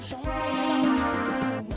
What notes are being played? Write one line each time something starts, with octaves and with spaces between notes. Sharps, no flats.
C4 D#4
A#3 D4
C4